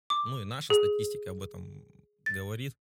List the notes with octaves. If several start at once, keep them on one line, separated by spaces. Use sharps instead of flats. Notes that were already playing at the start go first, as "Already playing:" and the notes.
D6
G#4
A6